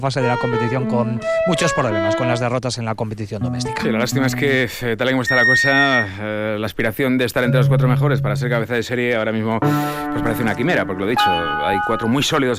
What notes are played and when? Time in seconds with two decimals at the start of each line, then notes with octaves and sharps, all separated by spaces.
0.21 A#4
0.52 A4
0.83 A3
1.19 E5
1.59 C#5
1.88 E4
3.41 B2
3.65 A4
3.82 A3
4.12 B2
5.27 A#6
7.45 C#3
9.62 D3
11.17 G#5 D#6 F#6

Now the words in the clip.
fase de la competición con muchos problemas, con las derrotas en la competición doméstica. Sí, la lástima es que, eh, tal y como está la cosa, eh, las aspiración de estar entre los cuatro mejores para ser cabeza de serie ahora mismo pues parece una quimera, porque lo he dicho, hay cuatro muy sólidos